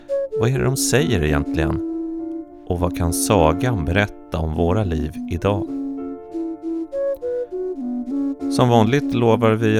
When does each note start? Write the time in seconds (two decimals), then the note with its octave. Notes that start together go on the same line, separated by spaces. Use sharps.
0.09 C#5
0.31 A4
0.54 F#4
0.76 C#4
0.98 B3
1.28 C#4
1.46 C#4
1.57 E4
2.76 C#4
4.54 B3
4.84 B3
5.14 B3
5.43 C#4
5.55 E4
5.67 C#4
6.33 E4
6.62 E4
6.92 C#5
7.22 B4
7.51 F#4
7.76 C#4
7.81 B3
8.06 B3
8.11 C#4
8.41 C#4
8.70 B3
9.00 C#4
9.29 B3
9.59 C#4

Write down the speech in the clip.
Vad är det de säger egentligen? Och vad kan sagan berätta om våra liv idag? Som vanligt lovar vi